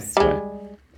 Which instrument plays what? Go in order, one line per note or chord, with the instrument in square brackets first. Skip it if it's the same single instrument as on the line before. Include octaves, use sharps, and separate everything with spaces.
[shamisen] G3 G#3